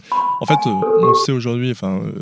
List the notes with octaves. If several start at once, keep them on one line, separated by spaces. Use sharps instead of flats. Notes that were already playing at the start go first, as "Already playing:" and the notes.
B5
G#5
A4
G4